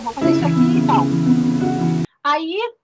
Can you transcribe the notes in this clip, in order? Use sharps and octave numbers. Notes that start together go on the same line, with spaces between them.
C#3 E4
E3
B3
C#3
C#3
E3
B3
C#3
C#3 F#4
E3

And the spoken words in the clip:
vou fazer isso aqui e tal. Aí,